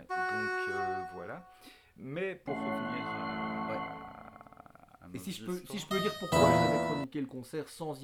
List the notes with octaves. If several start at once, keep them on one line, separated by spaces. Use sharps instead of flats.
F#4
A1 A3 C#4 F#5 C6
D#5
E2 A#2 B4 E5 B5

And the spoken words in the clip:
Ouais, donc euh, voilà. Mais pour revenir à. Ouais. à Et si je, peux, si je peux dire pourquoi j'avais chroniqué le concert sans